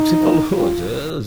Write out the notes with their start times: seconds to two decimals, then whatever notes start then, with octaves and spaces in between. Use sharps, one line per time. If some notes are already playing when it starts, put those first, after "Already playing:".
Already playing: D#4
0.19 F2 C3 F3 A#3
0.54 G2 G3 C#4 F4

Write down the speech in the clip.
que você falou. Às